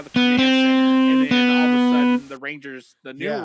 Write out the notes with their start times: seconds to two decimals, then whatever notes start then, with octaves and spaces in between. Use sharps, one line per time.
0.16 B3
0.38 C4
1.31 B3